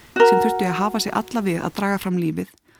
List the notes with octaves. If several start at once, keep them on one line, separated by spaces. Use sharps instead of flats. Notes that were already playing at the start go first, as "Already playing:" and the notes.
F#4 A#4